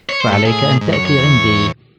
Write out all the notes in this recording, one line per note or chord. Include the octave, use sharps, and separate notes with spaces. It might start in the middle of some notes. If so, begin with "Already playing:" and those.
C#5
C5
A2
A4
A2 G#4
G#2
C#5
F#2
C#5
E2